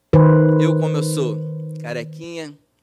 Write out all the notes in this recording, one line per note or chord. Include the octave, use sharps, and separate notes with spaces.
D#3 B4 C5